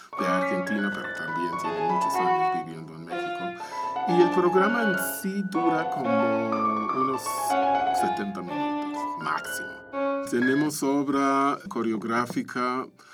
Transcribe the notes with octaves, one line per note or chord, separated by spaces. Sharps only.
C#6
C#4 D6
B6
G#6
F#6
F#6
A6
F#6
B5
C#6
G#4 A5
G#5
B5
A5
F#4 B5
F4
A5
B5
A5
F#5
D4 G#5
A5
A5
G#5
C#4 F#6
F6
F#6
F6
B3 C#6
A5
F#5
F5
C#4 F#5
A5
C#6
D6
C#6
C#6
D6
C#6
A5
C#6
G#5
C#4 F#5
G#5
F#5
F#5
F4 G#5
D4
B5
F6
F6
F#6
C#4
G#6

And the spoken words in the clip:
de Argentina, pero también tiene muchos años viviendo en México. Y el programa en sí dura como unos 70 minutos máximo. Tenemos obra coreográfica